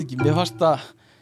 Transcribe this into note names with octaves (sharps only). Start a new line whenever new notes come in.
G#1 A#2 E4 G5 F6